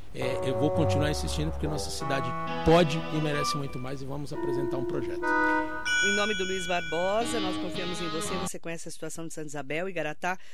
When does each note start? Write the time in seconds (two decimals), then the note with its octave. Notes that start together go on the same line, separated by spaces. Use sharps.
0.22 G#2 F#3
0.74 G2
1.01 C#2
1.64 G2
2.01 E3 C#6
2.47 B3 G#5
2.67 D5
3.34 D6
4.34 E4 F4
5.22 D#4 B4
5.86 F#6 D7 F#7
7.21 D#4 G#4
7.75 G#3
8.25 F2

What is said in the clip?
É, eu vou continuar insistindo porque nossa cidade pode e merece muito mais e vamos apresentar um projeto. Em nome do Luiz Barbosa, nós confiamos em você. Você conhece a situação de Santa Isabel e Garatá